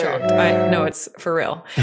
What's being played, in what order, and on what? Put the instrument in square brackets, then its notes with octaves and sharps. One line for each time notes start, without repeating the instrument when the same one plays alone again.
[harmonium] G#2 F#3 [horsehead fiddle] E5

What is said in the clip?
shocked. I no, it's for real.